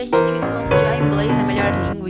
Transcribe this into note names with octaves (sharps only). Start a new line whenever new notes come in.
E3 A#4 C5
A1
D2 B4 C#5
D3
B2
F#1